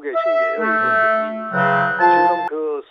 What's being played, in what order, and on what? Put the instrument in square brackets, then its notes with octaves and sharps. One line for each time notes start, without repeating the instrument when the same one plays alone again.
[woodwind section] E5
A3
E2 C#3 F#3 C4 F#5
F3 F4 A5